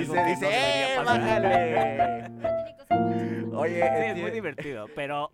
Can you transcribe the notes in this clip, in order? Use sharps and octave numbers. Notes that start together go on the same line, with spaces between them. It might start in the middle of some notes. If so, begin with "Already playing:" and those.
Already playing: C3 A#3
F5 A5
E5
A#2 A3 F5
E5
G5
F5
E5 G5
F5
E5
A2 F3 A#3 F5
E5 G5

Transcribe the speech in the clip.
algo que dice, no debería ¡eh, pasar. bájale! Pero tiene cosas muy chidas. Oye, Sí, es Etienne- muy divertido, pero,